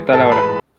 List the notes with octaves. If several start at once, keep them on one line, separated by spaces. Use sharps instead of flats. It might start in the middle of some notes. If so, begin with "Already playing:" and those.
Already playing: E3 G#3
A2 A4 A5
G#3 B4 B5